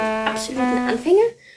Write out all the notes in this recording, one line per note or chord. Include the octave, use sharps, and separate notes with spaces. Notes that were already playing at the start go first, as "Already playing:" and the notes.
Already playing: A3
B3